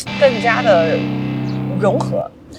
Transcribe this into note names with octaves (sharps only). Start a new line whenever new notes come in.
C2 D4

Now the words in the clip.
更加的融合。